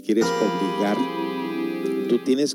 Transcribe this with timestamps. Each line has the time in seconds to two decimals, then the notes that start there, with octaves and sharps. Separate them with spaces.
0.22 F3 A#3 G4 G#4 B5